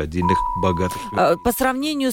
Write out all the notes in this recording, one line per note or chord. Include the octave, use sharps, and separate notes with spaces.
A#5 B5